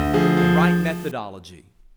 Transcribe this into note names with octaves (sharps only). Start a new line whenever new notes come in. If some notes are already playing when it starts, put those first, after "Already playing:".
Already playing: D2
F3 G#4
F3